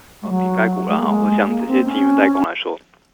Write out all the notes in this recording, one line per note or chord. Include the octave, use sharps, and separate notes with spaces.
G#3
F#3
G#3
A#3
G#3
A#3
C4
C#4